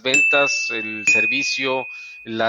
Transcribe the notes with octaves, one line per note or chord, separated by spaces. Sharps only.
E7
D#7